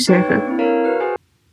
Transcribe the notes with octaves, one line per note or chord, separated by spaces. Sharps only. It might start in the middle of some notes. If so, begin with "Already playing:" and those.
D#4 G4 B4 C#5 G5 C#6
A#3 D4
C4 E4
A4 A#4 C#5 F5 A#5
F#4 B4 F6
F#4 G#4 C5 G#5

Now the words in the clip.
zeggen.